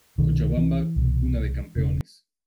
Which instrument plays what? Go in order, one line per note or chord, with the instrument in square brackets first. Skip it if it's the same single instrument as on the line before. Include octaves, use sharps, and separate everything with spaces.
[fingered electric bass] C2 B2 D#3
E3
C2 B2
E1 C#3